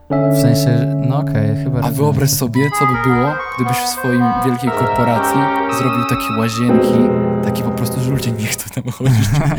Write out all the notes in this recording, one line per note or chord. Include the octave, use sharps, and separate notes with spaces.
D3 C#4 E5
B5
G#4
A#4
B3
C5
C#6
B3
C5
B3
G#2 A#4 E5
C#4 G4 A#4
D#6 E6
F1 B2 G#3 C4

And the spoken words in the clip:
W sensie, no okej, chyba A wyobraź sobie, co by było, gdybyś w swojej wielkiej korporacji zrobił takie łazienki, takie po prostu, że ludzie nie chcą tam chodzić.